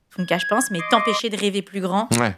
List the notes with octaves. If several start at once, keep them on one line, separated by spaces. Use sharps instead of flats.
G#6
D#5 C6 D6